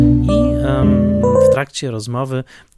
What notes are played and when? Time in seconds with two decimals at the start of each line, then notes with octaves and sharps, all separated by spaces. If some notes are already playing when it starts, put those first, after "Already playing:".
Already playing: C2 B2 B3 D4
0.29 D5
0.82 F2 D3 G#3
1.23 B4
1.35 C5